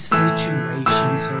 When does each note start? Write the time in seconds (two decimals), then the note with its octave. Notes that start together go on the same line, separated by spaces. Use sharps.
0.11 A2 E3 A3 E6
0.86 A2 E3 A3 E6